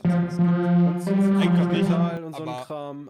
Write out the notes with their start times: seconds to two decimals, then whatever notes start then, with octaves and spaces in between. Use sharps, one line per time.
0.05 F3
0.39 F3
1.07 G3
1.31 G3
1.41 F3
1.69 F3
1.74 G3
1.86 F3